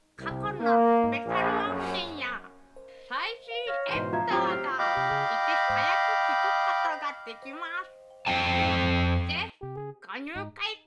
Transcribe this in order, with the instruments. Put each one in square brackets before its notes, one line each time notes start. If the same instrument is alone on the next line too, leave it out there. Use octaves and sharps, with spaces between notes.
[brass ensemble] C2
A#3
A#1
F#2
[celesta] F5
[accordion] C#5 [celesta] F5 F6 A#6
[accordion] B2 E3 [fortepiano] C5 C6
[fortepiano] F3 E5 [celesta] F5 A#5 G#6
[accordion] A2 F#3 [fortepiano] C4 F4 G4 [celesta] G5 A#5 D6
[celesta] F6 C7 F7
[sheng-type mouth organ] D#5 F5 G5 B5 D6
[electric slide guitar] F2 C4 G5 A5